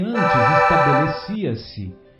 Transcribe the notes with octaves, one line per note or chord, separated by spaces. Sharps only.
B4 D5 G5 A5 E6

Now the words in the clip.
antes estabelecia-se